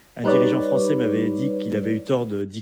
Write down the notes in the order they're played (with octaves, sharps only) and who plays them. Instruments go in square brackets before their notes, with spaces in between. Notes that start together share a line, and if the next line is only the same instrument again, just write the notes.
[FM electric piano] G3 D#4 B4 C#5 D5